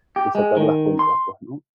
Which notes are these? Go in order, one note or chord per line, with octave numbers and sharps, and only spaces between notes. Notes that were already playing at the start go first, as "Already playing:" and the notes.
G4
G#3
D#3
C6